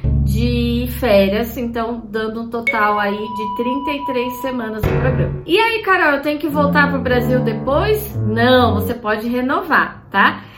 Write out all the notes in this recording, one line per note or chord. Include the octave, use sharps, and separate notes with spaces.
C#2 A2
C#5 C#7
B5
F#1 D#2 D3 F#4
F2
D2
C#2
A2
F#2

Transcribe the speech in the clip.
de férias, então dando um total aí de 33 semanas o programa. E aí, Carol, eu tenho que voltar para o Brasil depois? Não, você pode renovar, tá?